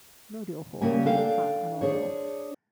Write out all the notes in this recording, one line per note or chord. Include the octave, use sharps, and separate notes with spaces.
C#3 G3 A#3 G4 G#5
D4 A4 F5 G5
D4 G#4 C5 C#5